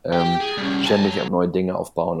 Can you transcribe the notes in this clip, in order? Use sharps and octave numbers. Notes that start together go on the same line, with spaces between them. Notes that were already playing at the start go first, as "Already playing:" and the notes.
G4 G5
G#4
G3 C#4
G#5 A5
F#3